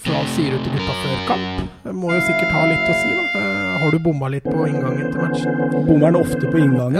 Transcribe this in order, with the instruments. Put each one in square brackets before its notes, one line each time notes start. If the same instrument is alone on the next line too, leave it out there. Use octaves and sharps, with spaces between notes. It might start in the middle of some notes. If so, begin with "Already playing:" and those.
[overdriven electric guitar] C3 A3
F#2 A#4
[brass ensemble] F#1 E4 E5 [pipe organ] F5
[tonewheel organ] D3 E3 B3 C#4 C5